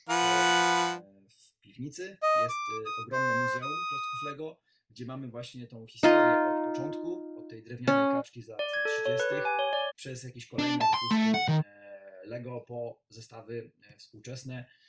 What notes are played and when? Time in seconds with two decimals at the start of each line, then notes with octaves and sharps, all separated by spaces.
0.09 F3 B4 F#5
2.22 D#5
2.49 D6
2.85 D#6
3.12 C5
3.62 D#6
6.03 D#4 F4 D#5
7.87 C#4
8.59 D5
8.73 G#6
8.85 A4
9.06 C#5
9.20 B4
9.32 G4
9.45 G#5
9.59 C#5
9.73 D5
10.59 D4
10.81 A5
10.94 C6
11.11 A3
11.34 F#5
11.48 D#3